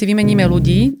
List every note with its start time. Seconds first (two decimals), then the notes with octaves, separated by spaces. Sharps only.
0.23 B2 D3
0.44 C2
0.64 C3